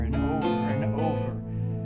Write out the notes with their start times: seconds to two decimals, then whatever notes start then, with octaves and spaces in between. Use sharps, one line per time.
0.13 C#3
0.41 F3 B3 F4
0.69 G#2
0.98 F3 B3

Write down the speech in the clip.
and over and over